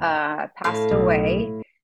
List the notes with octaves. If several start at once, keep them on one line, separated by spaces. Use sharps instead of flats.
A2 F5
B1